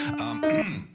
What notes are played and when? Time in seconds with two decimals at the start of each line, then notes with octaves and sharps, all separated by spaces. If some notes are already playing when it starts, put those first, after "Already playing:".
Already playing: D4
0.43 D#4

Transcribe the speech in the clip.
а,